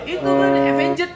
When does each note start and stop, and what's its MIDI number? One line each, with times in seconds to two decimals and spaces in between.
0.19 0.92 49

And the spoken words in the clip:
Itu kan Avenged.